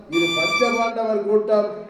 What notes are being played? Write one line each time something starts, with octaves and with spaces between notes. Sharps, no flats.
D6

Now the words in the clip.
இது பஞ்சபாண்டவர் கூட்டம்